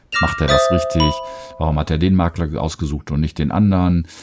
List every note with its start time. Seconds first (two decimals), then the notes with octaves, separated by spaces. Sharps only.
0.12 D6 F6 A#6 E7 F7
0.48 C5 E5 D#6 A6
1.00 B5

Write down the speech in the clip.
Macht er das richtig? Warum hat er den Makler ausgesucht und nicht den anderen?